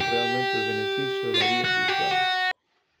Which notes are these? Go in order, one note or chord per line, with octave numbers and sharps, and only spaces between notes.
G4
F4
F#4
F#4
G4
F#4